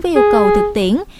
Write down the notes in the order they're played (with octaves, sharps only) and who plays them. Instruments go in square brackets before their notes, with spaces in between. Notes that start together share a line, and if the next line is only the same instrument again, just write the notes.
[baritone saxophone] G#4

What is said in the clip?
với yêu cầu thực tiễn,